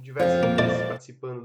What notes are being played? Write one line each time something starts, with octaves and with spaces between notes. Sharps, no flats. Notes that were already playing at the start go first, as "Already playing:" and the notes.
F2 F3
A#3
E4 A4 D5